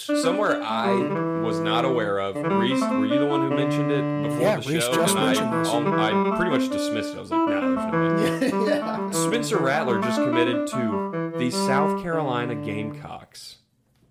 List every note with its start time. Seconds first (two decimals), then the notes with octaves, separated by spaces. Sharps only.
0.09 D4
0.23 C4
0.29 D4
0.49 D4
0.70 A3
0.84 G3
1.00 D3
1.10 G3
1.15 E3
2.35 D3
2.43 E3
2.50 G3
2.71 C4
2.81 A3
2.91 C4
3.10 D4
3.30 E4
3.50 D3
4.91 E3
4.99 A3
5.05 G3
5.21 C4
5.36 A3
5.51 E3
5.72 D3
5.85 G3
5.91 E3
6.11 G3
6.24 G3
6.31 A3
6.51 C4
6.71 D4
7.32 E4
7.47 D4
7.61 C4
7.76 A3
7.92 E3
8.52 G3
8.67 D4
8.82 A3
8.97 G3
9.13 E3
9.32 D3
9.53 E3
9.73 A3
9.87 G3
10.02 A3
10.17 D4
10.33 E4
10.45 C4
10.53 D4
10.73 A3
10.92 G3
11.13 E3
11.33 E3
11.52 G3
12.12 D3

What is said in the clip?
Somewhere I was not aware of. Reese, were you the one who mentioned it before Yeah, the Reese show? just and mentioned I, this. um, I pretty much dismissed it. I was like, no, there's no way. yeah. Spencer Rattler just committed to the South Carolina Gamecocks.